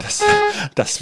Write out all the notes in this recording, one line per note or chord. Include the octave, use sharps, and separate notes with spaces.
G#4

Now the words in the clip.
Das, das